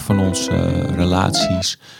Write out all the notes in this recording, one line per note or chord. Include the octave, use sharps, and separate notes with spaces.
C4 B4
E4
B4
C4
B4
F#2 C5
D3
G3
C#4
C#4
E3
F5
G#3 E5